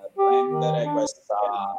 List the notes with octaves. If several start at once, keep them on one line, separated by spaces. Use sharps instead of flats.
G4
D#3
D4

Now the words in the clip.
rendere questa